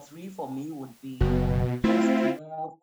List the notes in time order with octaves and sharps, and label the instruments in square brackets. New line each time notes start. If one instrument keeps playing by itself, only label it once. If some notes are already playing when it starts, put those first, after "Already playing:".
[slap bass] F#1 [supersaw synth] B2
[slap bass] A3 [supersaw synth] C4 E4 F4